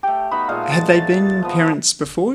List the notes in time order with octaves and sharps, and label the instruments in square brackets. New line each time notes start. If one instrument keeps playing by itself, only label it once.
[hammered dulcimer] A3 G4 [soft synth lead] G5
[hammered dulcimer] B3 D#4 F#4 [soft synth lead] B5
[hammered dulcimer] A#2 G#3 A3 [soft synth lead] F5
[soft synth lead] A6
[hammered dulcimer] F3 B3